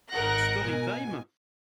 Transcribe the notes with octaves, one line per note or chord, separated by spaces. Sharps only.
G#1 D#4 A#4 F#5 F#6 A#6
B2 G#5